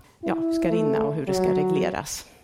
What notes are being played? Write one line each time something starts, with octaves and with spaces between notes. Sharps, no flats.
E4
A3
F#3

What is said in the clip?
ja, ska rinna och hur det ska regleras.